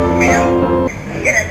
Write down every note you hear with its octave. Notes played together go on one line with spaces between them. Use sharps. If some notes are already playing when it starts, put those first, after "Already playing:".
Already playing: F2 A4 D5
F3
F2 C5 F5
F3
F2 C5